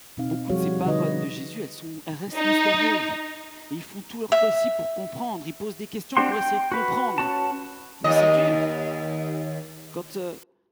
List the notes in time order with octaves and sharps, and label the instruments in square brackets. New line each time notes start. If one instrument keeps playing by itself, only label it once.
[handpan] B2 C4 D#4 F5
F3 G3 F#4 G#4 C#5 F5
D3 D#4 B4 D#5
[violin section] D#4
[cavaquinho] E5
[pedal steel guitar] C4 D4 G4 F#5 C6
G5
F#4 B4
C#4 F#4 A5
[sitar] D#2 D#5